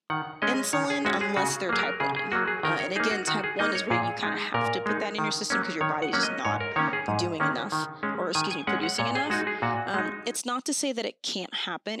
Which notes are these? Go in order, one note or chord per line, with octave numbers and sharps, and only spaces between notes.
D#3 F#5
G#3 C#4 D#5
D#3 C#5
G#4
G#3 C#4 F#4
G#4
C#3 F#4
F#3 A#3 G#4
A#4
C#3 G#4
G#4
F#3 A#3 F#4
G#4
D#3 A#4
C#5
A#3 D#4 G#4
F#4
D#3 F#4
G#4
A#3 D#4 D#5
C#5
A#2 G#4
G#3 D#4
A#2 A#4
G#3 D#4
D#3
F#3 A#3 C#4
D#3 C#5
F#5
F#3 A#3 C#4
D#5
G#2 C#5
A#4
D#3 A#3 C#4 C#5
G#4
G#2
D#3 A#3 C#4
D#3
G#3 C#4
D#3 G#5
G#5
G#3 C#4 F#5
F#5
A#2 C#5
G#4
G#3 D#4 F#4
G#4
A#2 F#4
G#3 D#4